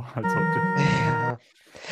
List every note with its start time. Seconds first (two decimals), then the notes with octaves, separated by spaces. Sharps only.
0.23 F#3 A#4
0.34 D#3
0.43 E3
0.63 F#3
0.83 D#3
1.03 D#3